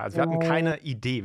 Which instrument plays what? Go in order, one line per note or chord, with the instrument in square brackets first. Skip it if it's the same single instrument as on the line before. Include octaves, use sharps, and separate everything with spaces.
[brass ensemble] E3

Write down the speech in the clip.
Also wir hatten keine Idee.